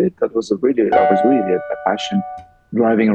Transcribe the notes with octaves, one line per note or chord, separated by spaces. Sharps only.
D5 F#5